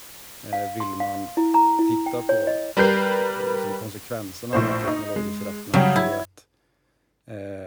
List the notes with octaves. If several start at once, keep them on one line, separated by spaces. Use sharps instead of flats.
F5
C6
F5
E4
A#5
E4
G5
C#5
D#5
G3 A#4 B4 G6 C7
A#1 A2 C5
D#4
G#3
C#3 F#3 G3 G5
E4 G#6